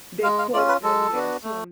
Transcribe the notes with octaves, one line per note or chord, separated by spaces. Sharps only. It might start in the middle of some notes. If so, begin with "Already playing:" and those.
G#3 F5
F5
C#4 F4 D5
B4
G#3 A4
B3 D4 F#4
A3